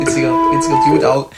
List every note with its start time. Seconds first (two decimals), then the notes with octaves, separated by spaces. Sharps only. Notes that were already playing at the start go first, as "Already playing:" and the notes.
Already playing: E4
0.29 B5
0.71 A5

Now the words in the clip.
Witziger, witziger Dude auch.